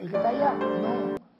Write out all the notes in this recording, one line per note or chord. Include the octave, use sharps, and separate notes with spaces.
D2 D5
D3 G3
D2 C5
D3 G3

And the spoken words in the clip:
¿El que está allá? No.